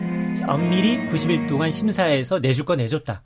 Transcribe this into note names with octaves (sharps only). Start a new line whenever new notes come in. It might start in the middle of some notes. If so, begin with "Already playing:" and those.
Already playing: F3 G#3 B3
A2 F#3 A#3 D#4
G#2 D#3 F#3 A#3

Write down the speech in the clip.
엄밀히 90일 동안 심사해서 내줄 거 내줬다.